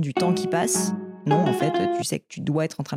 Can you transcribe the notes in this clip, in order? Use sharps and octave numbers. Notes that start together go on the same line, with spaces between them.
G#2 F#3 F#4
G#2 F#3
G#2 F#3 G#4
F#4
F4
F4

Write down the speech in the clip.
du temps qui passe, non, en fait, tu sais que tu dois être en train